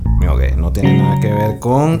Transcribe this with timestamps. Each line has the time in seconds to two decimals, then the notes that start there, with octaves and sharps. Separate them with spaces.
0.06 A1
0.18 C2
0.83 C#3 F#3 A#5